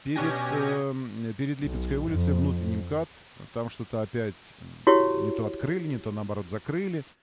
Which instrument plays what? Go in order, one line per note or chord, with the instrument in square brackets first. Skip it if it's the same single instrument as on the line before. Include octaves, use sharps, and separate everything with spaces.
[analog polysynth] B2 C#4 D4 G4 G#5 A#6
[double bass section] B1
F2
[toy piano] E4 F#4 G4 C#5